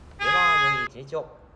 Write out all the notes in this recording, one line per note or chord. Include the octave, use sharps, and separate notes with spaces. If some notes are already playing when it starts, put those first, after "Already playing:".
G#4